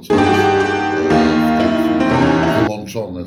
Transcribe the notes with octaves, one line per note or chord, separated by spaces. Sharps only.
G2 D#3 G#4
G4
F#4
G4
G4
D#2 D#3 F4
E4
C4
E2 C3 D#3 C#4
C#4
E4
D#4